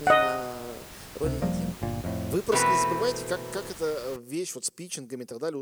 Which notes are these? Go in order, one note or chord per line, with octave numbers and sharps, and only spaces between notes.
D#5 F#5
C#2 C3
E1 F3 G3 A#3
G1 A#2
F2 A2
B2 E3 A3 C4 A#4 B4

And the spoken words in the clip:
не на родине кино. Вы просто не забывайте, как, как эта э, вещь вот с питчингами и так далее